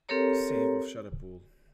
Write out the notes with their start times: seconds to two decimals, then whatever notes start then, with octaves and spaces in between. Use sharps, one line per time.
0.09 C4 G4 A4 A#4 C#5 A#5